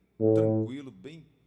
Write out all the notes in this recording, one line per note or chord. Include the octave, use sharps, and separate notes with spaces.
A2